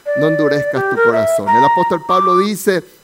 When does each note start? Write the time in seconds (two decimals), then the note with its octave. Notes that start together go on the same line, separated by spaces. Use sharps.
0.06 D5
0.74 G4
0.96 A#4
1.12 E5
1.46 A#5
2.09 D6